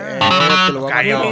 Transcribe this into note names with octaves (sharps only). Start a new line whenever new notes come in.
G2
F#3
E3
F#3